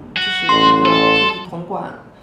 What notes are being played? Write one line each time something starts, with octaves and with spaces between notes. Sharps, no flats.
F#4
A1 C6
A4